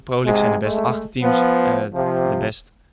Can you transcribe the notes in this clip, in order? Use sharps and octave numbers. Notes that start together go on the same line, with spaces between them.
G#2 C3 G#3
G#3 A3
F3 B3
C3 F3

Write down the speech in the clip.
Pro League zijn de beste acht teams, de best